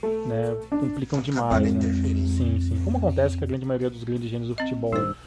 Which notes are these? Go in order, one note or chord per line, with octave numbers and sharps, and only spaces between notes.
A3
D4
F2 G#3
C4 D#5
G2 D#3 D#4 C5 E6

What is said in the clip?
né, complicam demais, né? Sim, sim. Como acontece com a grande maioria dos grandes gênios do futebol